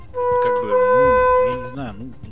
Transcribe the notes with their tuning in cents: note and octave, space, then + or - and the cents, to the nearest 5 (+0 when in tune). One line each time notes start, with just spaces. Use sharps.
B4 -5
B4 +35